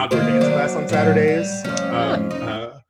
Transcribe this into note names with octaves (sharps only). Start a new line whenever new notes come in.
D#3 A#3 C5
F#3 D4 D5
A2 F#3
G3
F2 C#4
D#4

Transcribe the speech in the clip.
outdoor dance class on Saturdays um, uh,